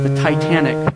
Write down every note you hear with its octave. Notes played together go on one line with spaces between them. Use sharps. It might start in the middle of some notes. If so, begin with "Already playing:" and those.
Already playing: C#3
D#3